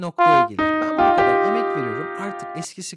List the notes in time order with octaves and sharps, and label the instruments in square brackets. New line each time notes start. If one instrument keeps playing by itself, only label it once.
[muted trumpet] F4
[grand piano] D#4
[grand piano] F4 [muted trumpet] G4
[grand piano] G4